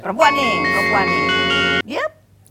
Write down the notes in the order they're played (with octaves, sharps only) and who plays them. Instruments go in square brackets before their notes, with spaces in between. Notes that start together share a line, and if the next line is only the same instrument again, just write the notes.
[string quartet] F2 C#3 F#3 A#3 [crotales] C#6 C#7
[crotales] C7
A#6
C7
C#6 C#7
F#6 F#7
F6 F7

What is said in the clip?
Perempuan nih, perempuan nih. Dia